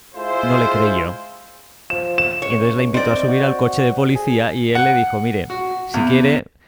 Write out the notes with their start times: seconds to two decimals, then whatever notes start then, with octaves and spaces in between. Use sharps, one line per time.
0.15 G#3 E4 F4 G#4 C5
1.90 F3 E7
2.18 E7
2.42 C#2 C#5
2.94 C4 D#4 D5
3.27 F#4
4.15 G#4
4.75 F#5
5.50 F#4
5.94 E2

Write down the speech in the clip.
No le creyó. Y entonces la invitó a subir al coche de policía y él le dijo, mire, si quiere